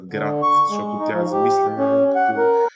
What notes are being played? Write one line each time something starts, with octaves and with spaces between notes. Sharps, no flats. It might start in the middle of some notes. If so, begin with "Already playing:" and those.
D3
C#6
G#3
D#4
F3
G4
C#4
F#5
A#4